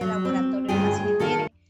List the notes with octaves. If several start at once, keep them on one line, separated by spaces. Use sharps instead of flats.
F#3
C4
D2 G2 C#4 F4 G#4 G5
G#4
D#3 A4 A#4 F5